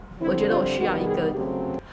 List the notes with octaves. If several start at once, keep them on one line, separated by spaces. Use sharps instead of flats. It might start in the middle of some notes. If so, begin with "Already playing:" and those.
D3 G3 C4 E4
F4
D#3 G3 B3 F#4
G#4
C#3 F#3 A3 C4 G4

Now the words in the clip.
我觉得我需要一个